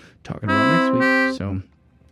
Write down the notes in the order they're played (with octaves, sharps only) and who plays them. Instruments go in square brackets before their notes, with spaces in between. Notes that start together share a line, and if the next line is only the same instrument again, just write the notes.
[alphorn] C4 [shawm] E4
[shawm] G4